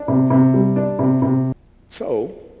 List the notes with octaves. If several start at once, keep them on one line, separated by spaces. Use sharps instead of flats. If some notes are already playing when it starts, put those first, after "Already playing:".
Already playing: D4
C3
C3
G3
D4
C3
C3